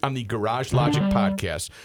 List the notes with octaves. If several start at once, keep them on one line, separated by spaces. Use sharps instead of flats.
C3
D3
D4
D3
G3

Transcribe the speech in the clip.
on the Garage Logic podcast.